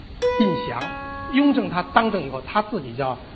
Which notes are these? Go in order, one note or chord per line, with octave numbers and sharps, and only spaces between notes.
B4
C#4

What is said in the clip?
胤祥，雍正他当政以后，他自己叫